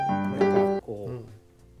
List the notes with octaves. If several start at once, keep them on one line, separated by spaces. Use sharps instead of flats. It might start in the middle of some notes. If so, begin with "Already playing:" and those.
Already playing: G5
G2
G3
G2 G4
G3 G4